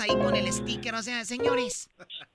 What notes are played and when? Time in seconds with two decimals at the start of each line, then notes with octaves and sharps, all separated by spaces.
0.09 C#2 B2 G#3 C5
0.21 C#5
0.32 C5
1.39 A#4
1.46 B4